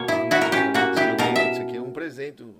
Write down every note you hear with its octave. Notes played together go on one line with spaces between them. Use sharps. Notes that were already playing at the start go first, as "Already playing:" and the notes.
Already playing: B2 A#3 C#5
E4
E4 F#4
A#4
C#4 G4
A#3 F#4
E4 G4
B2 A#4
E5